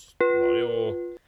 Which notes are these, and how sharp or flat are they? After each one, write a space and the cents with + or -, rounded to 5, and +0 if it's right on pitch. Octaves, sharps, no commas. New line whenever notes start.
F4 +0 B4 -10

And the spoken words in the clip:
var det jo